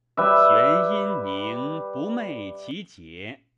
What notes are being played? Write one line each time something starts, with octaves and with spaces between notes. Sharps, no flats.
G3 B4 E5